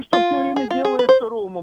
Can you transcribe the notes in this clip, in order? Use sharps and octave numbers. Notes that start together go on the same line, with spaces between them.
F4
G#4
F4
G#4
B4
C5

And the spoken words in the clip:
что все время делает Рома,